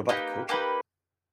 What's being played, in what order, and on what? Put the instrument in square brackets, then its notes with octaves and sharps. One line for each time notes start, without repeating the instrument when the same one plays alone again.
[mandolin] A#3 D#4 G4 B4
A#3 D#4 G4 B4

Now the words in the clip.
about the coaching?